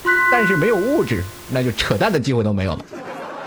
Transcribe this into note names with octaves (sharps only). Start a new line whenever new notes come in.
F4 C6 F#6 B6